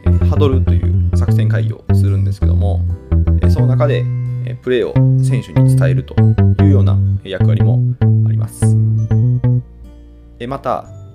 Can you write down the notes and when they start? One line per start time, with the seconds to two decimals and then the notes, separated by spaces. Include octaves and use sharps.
0.06 F2
0.21 F2
0.36 G2
0.53 F2
0.67 F2
0.83 F2
0.94 G2
0.99 F2
1.13 F2
1.28 A2
1.90 G2
2.42 E2
2.51 F2
3.12 E2
3.27 E2
3.43 F2
3.58 B2
4.96 C3
5.56 C3
6.18 A2
6.38 G2
6.59 G2
7.40 A2
7.60 A2
7.70 B2
8.02 A2
8.62 A2
9.11 A2
9.23 B2
9.44 B2